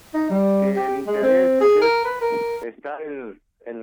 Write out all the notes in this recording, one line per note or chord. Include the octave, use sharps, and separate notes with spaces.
D#4
G3
G4
G#3
C4
G#4
A#4
B4
A#4